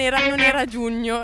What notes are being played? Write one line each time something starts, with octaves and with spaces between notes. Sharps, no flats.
C#4
C4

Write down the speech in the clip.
era, non era giugno